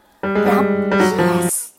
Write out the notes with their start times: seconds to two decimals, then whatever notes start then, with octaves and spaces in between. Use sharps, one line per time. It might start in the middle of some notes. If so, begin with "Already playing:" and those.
0.23 G3
0.35 G#3
0.46 G3
0.92 G3
1.00 F#3
1.18 F3